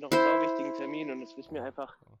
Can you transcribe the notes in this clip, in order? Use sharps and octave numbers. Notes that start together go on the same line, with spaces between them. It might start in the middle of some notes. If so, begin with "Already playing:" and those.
E4 C5